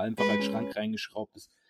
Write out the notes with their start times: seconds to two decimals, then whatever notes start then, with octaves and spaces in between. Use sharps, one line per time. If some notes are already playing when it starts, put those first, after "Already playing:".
0.18 G#3 B4
0.39 C#4